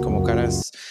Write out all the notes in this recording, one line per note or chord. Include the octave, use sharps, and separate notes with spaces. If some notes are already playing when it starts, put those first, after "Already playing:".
Already playing: C#2 A#3 F#4 A#4
F#2
F4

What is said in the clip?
como caras